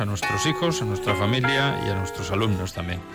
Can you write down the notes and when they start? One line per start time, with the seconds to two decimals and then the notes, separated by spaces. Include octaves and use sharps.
0.22 F#4 G#5 A5
1.09 C#4 C6
1.44 G#4 A#4 F5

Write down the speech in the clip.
a nuestros hijos, a nuestra familia y a nuestros alumnos también.